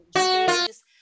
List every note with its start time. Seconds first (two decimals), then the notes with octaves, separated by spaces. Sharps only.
0.16 F#4
0.48 F4